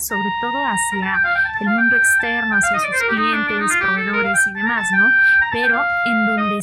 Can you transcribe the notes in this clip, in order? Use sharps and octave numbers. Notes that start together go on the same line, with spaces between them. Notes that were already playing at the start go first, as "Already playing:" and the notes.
A#5
A#5
A5
G5
F5
G5
A5
A5
F5
G5
A5
G5
F5
D#5
D5
C5
A#4
G4
D#4
D4
D4
D#4
F4
G4
A4
A#4
F5
G5
A5
A#5
A5
G5
A#5
A5
G5
F5
D#5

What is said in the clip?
sobre todo hacia el mundo externo, hacia sus clientes, proveedores y demás, ¿no? Pero en donde